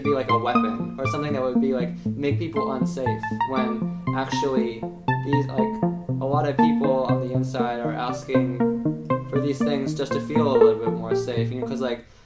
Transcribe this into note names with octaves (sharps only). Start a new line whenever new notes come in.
A2 D6
A2 C6
A#3 D#6
F3
A2 D6
A2
A#3
F3
A2
A2
A3 C6
F3
A2 A5
A5
A2
A#5
A3 D6
F3
C3 C6
C3 A#5
A3
F3
C3 A5
C3 A#5
A3 A#5
F3
C3
C3
A#3 A5
D#3 C5
C3 C5
C3
A#3
D#3
C3 D5
C3 C5
A#3 A#4
D#3
C3 C5
C3 D5
A#3 D5
D#3
A#2 C5
A#2 A#4
A#4
A#3 A4
F3 A4
A#2 G4
A#2
A#3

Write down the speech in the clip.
be like a weapon or something that would be like make people unsafe when actually these like a lot of people on the inside are asking for these things just to feel a little bit more safe. You know, because like